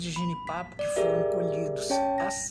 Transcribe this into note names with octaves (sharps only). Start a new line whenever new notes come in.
B5
B6
D5
G4 G#4 A#4 D5 E5
C#4 C#5 G5 A5
A#6